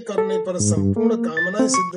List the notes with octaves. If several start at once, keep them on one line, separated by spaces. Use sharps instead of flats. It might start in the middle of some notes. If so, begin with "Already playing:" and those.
A4
G#2
G2
A#3
A6
C4
C#6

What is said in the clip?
करने पर संपूर्ण कामनाएँ सिद्ध